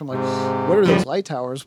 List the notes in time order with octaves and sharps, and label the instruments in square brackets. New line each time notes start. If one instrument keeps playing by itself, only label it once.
[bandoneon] G#2 C3
[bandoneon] F#2 A2 C#3 [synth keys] F3 G3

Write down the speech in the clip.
I'm like, what are those light towers?